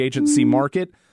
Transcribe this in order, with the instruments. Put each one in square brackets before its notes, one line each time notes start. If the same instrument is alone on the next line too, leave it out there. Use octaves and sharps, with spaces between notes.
[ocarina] D4